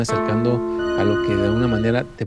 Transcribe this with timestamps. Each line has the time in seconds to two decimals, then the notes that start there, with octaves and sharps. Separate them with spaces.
0.09 A3 F4
0.78 C#2 D#5 F#6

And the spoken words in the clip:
acercando a lo que de alguna manera te